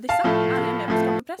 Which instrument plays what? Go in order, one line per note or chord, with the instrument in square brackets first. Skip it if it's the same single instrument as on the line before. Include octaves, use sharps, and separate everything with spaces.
[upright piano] F5 A5
A2 F3 A3
A2 F3 A3